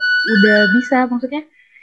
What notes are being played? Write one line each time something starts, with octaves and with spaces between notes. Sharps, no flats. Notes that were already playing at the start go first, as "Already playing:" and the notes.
Already playing: F#6
A6
F#6
A6
F#6